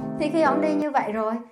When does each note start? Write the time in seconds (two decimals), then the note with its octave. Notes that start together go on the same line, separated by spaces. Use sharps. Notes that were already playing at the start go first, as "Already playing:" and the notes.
Already playing: C3 D#3 A3 C4
0.45 G3 B3 E4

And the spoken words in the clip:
thì khi ông đi như vậy rồi